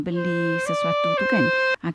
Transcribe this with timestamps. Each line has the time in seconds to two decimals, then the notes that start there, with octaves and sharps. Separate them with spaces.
0.14 C5
0.66 D5
1.18 C5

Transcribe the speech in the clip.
beli sesuatu tu kan. Ha,